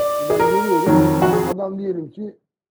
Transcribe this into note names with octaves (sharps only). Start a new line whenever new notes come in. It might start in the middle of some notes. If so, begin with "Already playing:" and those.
Already playing: D5
G#4
A#4
F2 D#3 F#3
F#4
G#4